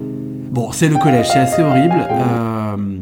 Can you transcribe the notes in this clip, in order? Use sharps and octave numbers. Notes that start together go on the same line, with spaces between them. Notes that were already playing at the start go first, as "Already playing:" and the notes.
Already playing: C3 D#3 G#3
G5
F5
D#5
F5
D#5
F5
G#5
A#2 G#3 C4 G5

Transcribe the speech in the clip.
bon, c'est le collège, c'est assez horrible. Euh,